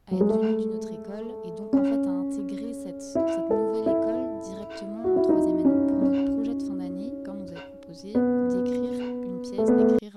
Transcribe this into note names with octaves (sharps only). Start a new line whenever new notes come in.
F#3
G#3
A3
C#4
E4
A4
E4
F#4
E4
D#4
C#4
C#4
B3
A3
B3
A3